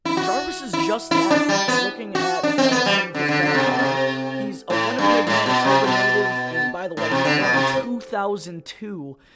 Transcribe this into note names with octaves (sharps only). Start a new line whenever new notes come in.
E4
F#4
E4
E4
D4
G3
B3
F#4
D4
C4
B3
G3
D3
D3
D3
C3
B2
C3
A2
G2
A2
B2
C3
B2
A2
C3
D3
B2
C3